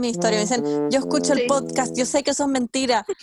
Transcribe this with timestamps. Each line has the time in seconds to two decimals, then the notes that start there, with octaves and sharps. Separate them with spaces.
0.13 F3
0.57 D3
1.01 F2
1.45 E2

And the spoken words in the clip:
mi historia. Me dicen, yo escucho el Sí. podcast, yo sé que eso es mentira.